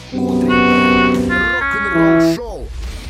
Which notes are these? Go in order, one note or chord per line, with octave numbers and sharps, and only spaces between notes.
F#2 C3 B3
F#4
F4
C#4
E3 E4